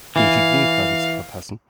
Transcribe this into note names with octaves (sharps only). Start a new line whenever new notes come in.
E3 F5